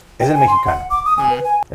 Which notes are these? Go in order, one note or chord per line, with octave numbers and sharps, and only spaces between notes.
G5
G#5
C6
F#5
D6
D#6
G#5
B4
G#5